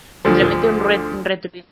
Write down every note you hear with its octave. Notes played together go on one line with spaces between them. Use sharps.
D2 D3 F3